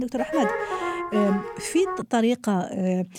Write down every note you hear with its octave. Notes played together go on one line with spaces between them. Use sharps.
D#5
C#5
G#4
A#4
G#4
F#4
F4
F#4
G#4
A#4
G#4
G#4
F#4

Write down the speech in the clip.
دكتور أحمد في طريقة